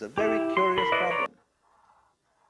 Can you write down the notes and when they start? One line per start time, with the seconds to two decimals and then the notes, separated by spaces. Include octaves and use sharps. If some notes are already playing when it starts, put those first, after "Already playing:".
0.18 E4 G4
0.57 C6
0.78 A#4 B5
0.92 E4 B4 D5 D#5
1.11 C#5 D5 A#5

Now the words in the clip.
a very curious problem.